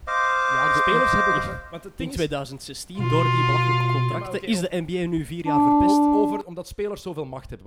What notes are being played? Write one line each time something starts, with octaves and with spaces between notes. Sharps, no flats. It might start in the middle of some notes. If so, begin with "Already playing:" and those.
C5 D#5 F5 D6
B2 F4
D4